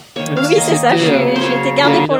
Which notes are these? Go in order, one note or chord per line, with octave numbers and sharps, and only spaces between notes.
D#3 A#3 C#5
F5
D#3 A#3 D#5
C#3 F#3 A#3
C5
C#3 F#3 A#3 C#5
C#3 F#3 A#3